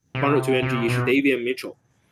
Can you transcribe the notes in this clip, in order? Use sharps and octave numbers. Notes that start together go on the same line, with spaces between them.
C3
C3
B2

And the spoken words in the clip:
防守球员之一是 David Mitchell。